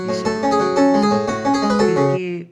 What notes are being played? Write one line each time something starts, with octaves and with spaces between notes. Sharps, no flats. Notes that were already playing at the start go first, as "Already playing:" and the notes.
Already playing: F#3
A2
A2 A4
C#4
G#4
F#3
C#4 A4
G#3
G#4
A2
A2 F#4
C#4
G#4
G#3
B4
F#3 A4
C#3